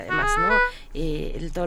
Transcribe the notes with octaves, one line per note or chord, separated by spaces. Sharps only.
F#4
G#4
A4
B4